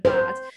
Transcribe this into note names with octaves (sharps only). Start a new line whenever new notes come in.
C5